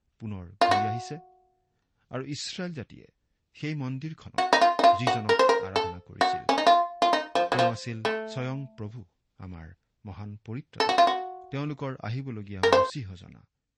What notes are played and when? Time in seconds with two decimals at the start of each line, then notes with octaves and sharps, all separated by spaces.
0.61 F4
0.71 F#4
4.38 F#4
4.53 D#4
4.61 F4
4.79 D#4
4.84 F4
5.07 F#4
5.29 A#4
5.39 C5
5.49 A#4
5.76 A4
6.21 F#4
6.49 C#4
6.58 D#4
6.67 F4
7.02 F4
7.13 D#4
7.35 F3
7.52 F#3
7.59 F3
8.05 A3
10.80 A4
10.89 F#4
10.98 F4
11.07 F#4
12.63 A#4
12.72 C5